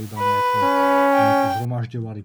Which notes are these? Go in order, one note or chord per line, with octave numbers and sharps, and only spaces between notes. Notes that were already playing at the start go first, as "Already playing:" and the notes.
B4
C#4
G5